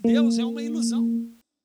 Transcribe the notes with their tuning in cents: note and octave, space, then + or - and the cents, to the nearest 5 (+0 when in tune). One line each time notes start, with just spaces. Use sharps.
A#3 -15